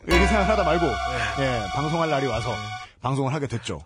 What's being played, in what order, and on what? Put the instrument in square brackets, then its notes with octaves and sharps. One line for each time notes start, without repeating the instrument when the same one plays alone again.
[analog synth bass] C2 [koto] G4 B4 C#5 [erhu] F5 [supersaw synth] F#5 C#6 D6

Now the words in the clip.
이렇게 생각하다 말고 예. 방송할 날이 와서 방송을 하게 됐죠.